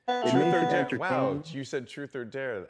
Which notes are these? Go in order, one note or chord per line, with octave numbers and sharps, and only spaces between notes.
B3
A3
B3
C4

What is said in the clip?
truth or dare. Wow, you said truth or dare.